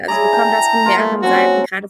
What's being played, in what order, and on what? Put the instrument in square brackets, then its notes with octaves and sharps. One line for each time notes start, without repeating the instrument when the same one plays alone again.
[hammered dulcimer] E4 G#4 D5 [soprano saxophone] A#5
[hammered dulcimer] G5 A5
A#3 F4
[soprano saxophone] A3
[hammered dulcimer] F#3 C4 C#4 [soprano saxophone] F#4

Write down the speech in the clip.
also bekomme das von mehreren Seiten, gerade